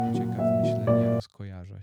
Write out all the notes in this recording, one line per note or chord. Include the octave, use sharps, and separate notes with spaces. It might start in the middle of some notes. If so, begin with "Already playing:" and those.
Already playing: A#2 F#5
F#3
A#2 E5
F#3
A#2 D5